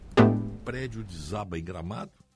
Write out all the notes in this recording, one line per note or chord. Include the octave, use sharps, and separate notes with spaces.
A2 G#3 A3 B3 D4 G4